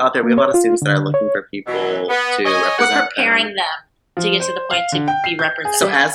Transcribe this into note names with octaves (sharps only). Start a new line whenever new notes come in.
A#3
C#5
F4
D3
C#5
B2 E3 F#3
B3
C#5 D#5 G#5
F#5
F3
C5
F5
D3
G5
C7
G6
G#4
G3